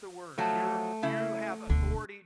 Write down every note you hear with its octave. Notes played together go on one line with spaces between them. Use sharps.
F3 F#3 A3 A5
C#3 E4
E1 D2 D3